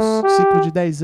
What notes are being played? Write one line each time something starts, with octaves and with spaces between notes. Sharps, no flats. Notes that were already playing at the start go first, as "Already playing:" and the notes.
Already playing: A3
G4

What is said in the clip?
ciclo de 10